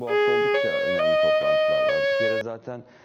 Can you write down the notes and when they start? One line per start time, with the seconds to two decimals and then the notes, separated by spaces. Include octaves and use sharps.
0.10 G#4
0.55 C#5
0.99 D#5
1.45 D#5
1.89 C#5